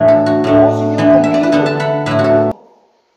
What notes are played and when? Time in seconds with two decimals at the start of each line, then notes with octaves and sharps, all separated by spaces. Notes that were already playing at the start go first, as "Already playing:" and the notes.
Already playing: A2 E3 A3 D4 F#4
0.08 A4
0.26 F#4
0.44 A2 A3 D4
0.98 E3 B3 D4
1.24 E5
1.34 D5
1.43 B4
1.52 D3 B3 D4 A4
1.66 E5 A5
1.80 F#5 B5
2.06 A2 A3 E4 B4 E5
2.19 F#4
2.24 A4